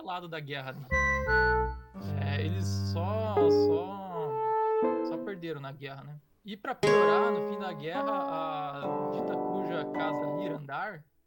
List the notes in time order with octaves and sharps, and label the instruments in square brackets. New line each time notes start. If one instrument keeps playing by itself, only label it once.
[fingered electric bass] C#2 [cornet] C5 [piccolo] B6
[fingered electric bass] B1 [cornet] A4 [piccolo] F#6
[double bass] G2
[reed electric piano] D4 G#4
[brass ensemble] A4
[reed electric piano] B3 E4 C5
[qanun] G#3 C#5
[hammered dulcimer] C#4
D3 F3 G3 A4
B2
D3 B4 B5